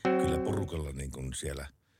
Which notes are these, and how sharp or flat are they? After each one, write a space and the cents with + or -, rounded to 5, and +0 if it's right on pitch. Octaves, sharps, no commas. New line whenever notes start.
F#3 +20 C4 +0 F#4 +20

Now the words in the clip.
kyllä porukalla niin kuin siellä